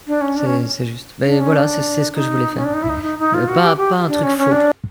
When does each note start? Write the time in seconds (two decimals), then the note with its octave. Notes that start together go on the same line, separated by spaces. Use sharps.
0.07 D4
0.21 C#4
0.37 D4
0.46 C#4
1.26 D4
1.40 C#4
1.55 D4
2.14 D#4
2.56 C#4
2.65 D4
2.74 D#4
2.83 E4
2.89 D#4
3.03 D#4
3.19 D#4
3.34 F4
3.49 F#4
3.64 G4
3.77 G4
4.08 D4
4.23 C#4
4.38 C#4
4.52 D4